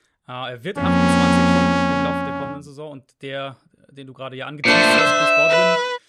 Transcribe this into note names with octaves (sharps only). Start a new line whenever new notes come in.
F2 A#3 C#4
A#2 A3 D4 C5
E5
B4